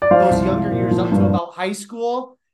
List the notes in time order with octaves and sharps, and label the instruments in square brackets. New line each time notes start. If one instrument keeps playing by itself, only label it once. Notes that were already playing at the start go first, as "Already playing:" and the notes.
[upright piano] D5
F3 C5 F5
C2
C2
A#2
F3
G2